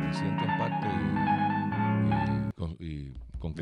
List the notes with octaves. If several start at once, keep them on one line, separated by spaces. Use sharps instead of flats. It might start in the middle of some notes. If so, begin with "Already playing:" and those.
Already playing: D#3 F#3 A3 C#4
A#5
A#5
A5
A#5
G#5
G#2 D#3 G3 B3 G#5
A5
G#5
G#5
A5
A2 F3 G#3 C#4 A5
G#5
A5